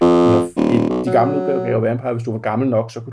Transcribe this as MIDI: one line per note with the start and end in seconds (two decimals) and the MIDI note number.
0.01 0.43 41
0.56 0.86 27
0.89 1.01 35
1.07 1.81 54